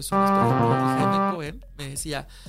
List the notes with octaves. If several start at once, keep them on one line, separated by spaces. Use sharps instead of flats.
G3
A#2
C3
A#2
C3
G3